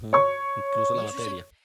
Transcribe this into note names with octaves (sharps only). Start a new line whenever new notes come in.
C#5 C#6